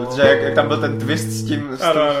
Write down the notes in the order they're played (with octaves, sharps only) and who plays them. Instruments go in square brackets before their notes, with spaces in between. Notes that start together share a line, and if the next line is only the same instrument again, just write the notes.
[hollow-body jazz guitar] A2 A#4 C#5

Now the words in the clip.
no, Protože jak, jak, tam byl ten twist s tím, s tím ano.